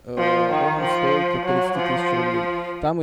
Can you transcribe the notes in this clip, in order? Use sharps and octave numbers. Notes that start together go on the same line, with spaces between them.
F3
D#3
F3
F#3
F3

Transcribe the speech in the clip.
э, он стоит от 30 тысяч рублей. Там